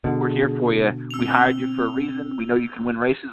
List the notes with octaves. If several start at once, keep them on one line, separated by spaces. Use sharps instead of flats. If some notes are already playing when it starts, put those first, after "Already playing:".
B2 D3 G#4
C4 E6 F7